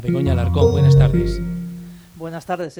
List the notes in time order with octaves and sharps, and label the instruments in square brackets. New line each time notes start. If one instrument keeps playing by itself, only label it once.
[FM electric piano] F3
F2
F2
F#2 A#4
C#3
G1
F3